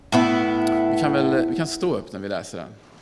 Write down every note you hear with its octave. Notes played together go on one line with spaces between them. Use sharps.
A2 B3 E4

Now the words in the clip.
Vi kan, väl, vi kan stå upp när vi läser den,